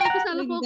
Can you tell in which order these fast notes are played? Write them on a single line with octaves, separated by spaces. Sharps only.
G5 A#5 F#5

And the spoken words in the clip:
Aku salah Lagi fokus.